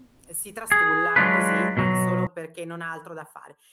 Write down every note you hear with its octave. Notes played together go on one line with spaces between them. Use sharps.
G#4
F#3 G#3 D4 F4 B4
B2 F#3